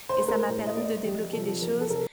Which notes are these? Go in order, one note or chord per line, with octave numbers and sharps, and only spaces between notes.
C5
A3 C5
A#4
A2
D#5
A3 D5
F2 G4
C3 F3 A4
F2 A#4
A4
C3 A#4